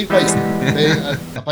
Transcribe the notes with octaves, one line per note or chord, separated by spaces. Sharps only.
E3 G3 G#3 B3